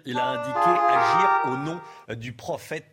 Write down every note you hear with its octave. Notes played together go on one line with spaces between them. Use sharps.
D4
F4 G#4
F4 G#4
G4 A#4